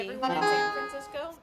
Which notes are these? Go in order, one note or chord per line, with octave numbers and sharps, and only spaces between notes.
C4
F3
D#3
G#4